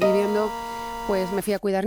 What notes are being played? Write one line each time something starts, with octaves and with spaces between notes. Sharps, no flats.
A#3 D#5 F5 B5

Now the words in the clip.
viviendo pues me fui a cuidar